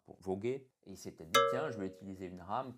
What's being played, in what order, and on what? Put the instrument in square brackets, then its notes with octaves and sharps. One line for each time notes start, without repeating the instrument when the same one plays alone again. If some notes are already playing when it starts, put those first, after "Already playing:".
[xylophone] A#4 C#5 D6 E6 G#6 C7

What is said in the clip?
pour voguer. Et il s'était dit, tiens, je vais utiliser une rame